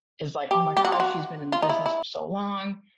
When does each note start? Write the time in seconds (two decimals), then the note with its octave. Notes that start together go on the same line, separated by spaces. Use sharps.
0.51 G4
0.77 G4
0.85 F#4
0.92 F4
1.00 F#4
1.52 F4
1.62 D#4
1.69 E4
1.86 E4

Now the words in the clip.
is like, oh my God, she's been in the business for so long.